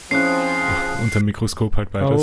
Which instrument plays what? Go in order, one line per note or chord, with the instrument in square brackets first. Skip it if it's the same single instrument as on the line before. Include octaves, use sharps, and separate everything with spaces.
[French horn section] F3 [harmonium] C4 G#4 [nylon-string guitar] C#4 E4 [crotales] F#6 C7